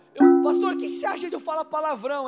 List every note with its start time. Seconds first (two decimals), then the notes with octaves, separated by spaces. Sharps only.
0.20 C#4 F4 E6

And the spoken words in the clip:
Eu, pastor, o que, que você acha de eu falar palavrão?